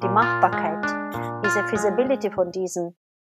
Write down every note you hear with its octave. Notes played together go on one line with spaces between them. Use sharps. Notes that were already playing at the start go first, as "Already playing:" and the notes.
Already playing: A#2
F4
G#3
D4
A#2
F4
G#3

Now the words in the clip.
Die Machbarkeit, diese Feasibility von diesen